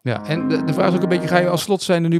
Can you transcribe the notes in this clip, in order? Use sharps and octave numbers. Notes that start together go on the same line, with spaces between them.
G#2
C4
D#3
F4
D#3
D#3
D#3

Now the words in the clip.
Ja, en de, de vraag is ook een beetje, ga je als slot zijn nu